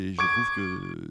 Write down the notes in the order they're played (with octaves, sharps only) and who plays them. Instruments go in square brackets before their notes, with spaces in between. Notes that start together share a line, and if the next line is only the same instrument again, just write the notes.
[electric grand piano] C#6 D6 G#6 D7